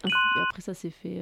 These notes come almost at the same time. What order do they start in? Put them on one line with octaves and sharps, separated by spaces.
F#7 D#7 F#6 C6